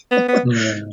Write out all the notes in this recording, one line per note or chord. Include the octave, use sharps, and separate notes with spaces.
B3
B3